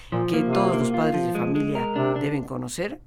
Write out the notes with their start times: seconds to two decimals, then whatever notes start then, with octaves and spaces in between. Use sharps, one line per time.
0.12 A#2 F3
0.34 A#3
0.43 C3
0.53 F4
0.73 A#3
0.94 F4
1.14 F3
1.35 G#3
1.55 G#3
1.75 A#4
1.95 C3 D4
2.16 D4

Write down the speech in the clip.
que todos los padres de familia deben conocer.